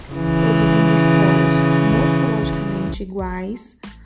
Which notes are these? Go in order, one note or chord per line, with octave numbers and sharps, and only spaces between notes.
C#3 E3